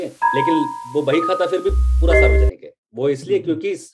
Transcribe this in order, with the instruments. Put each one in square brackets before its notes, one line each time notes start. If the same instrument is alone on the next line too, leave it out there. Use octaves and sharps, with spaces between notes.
[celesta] A#5 B5 G#6
D#6
[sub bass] B1
[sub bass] C2 [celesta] G4 D#5 C7